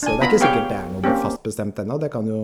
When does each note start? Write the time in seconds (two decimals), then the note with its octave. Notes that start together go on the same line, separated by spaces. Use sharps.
0.03 D4 G#5
0.21 B3 F4 A#5 B5
0.40 B3 G4 G#4 C#5 F5 G5
1.04 A#3 C4 C#4 G4